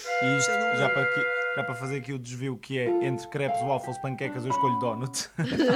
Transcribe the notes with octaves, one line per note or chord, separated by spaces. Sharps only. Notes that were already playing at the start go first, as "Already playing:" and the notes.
B4 F5
F4 A4
A4 F5 G5
G4
D4
C#4 F#5 B5